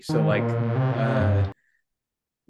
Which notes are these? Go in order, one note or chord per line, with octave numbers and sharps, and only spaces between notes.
D#3
A#2
C3
A#2
C3
G2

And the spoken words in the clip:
So, like uh,